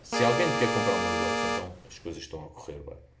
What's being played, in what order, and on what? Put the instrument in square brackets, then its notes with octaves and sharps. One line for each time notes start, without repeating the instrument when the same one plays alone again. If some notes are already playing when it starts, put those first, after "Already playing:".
[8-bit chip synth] A#3 G#4 D5